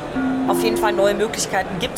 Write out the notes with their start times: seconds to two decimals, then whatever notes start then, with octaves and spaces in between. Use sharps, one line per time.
0.16 C4
0.48 F4
0.80 G#4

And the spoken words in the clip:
auf jeden Fall neue Möglichkeiten gibt.